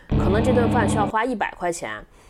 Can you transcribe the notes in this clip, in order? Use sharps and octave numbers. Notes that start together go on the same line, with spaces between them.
D2 G#2 D3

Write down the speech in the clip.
可能这顿饭需要花一百块钱。